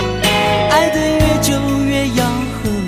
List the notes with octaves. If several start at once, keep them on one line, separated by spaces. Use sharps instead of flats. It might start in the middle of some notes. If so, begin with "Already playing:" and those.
D#5 G#5